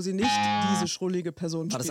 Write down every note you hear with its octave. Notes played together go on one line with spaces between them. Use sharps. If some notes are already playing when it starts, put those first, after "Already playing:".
G#2 G#5